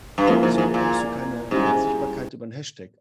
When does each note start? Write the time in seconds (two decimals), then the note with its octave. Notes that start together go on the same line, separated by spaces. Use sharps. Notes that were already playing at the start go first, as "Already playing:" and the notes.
0.18 G2
0.27 G#2 F3 A#3 E4
0.43 G#2
0.58 G#2
0.74 A#2
1.51 G#2 G3 C#4 E4 G4